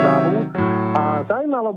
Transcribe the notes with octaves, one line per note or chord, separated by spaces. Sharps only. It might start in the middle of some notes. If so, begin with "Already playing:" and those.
Already playing: C3 D#3 F#3 C#5 E5
A2 F#3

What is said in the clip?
davu. A zaujímalo